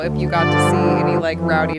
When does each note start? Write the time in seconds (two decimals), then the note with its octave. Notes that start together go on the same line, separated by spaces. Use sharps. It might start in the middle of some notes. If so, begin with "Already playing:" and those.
Already playing: D2
0.28 G2 D3 F3 D5
1.18 F2 E3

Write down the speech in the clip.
if you got to see any like rowdy